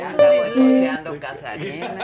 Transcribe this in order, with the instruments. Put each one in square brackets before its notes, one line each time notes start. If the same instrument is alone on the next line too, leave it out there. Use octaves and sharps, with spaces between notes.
[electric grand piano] D5
[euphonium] C4